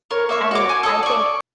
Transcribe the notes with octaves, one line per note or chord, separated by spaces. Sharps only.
A#4 C#5
A#3 E5 C#6
F#4 C#5 D6
G#5
A4 D#6
D5 C#6